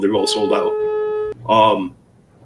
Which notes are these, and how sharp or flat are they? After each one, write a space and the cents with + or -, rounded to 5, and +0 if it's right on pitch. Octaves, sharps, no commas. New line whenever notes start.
G#4 +45
G#4 +40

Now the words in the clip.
They're all sold out. Um,